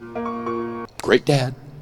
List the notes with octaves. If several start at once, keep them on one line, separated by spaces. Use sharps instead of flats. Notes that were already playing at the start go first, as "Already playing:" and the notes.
Already playing: A#2
A#3
C#6
A#2 C#6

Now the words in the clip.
Great dad,